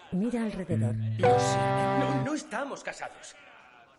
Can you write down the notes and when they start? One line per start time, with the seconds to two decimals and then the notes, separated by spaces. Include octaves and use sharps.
0.71 A2
1.23 C2 C3 G3 B4 F#5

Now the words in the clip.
Mira alrededor. No sirven. No, no estamos casados.